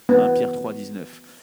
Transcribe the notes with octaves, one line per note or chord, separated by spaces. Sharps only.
B3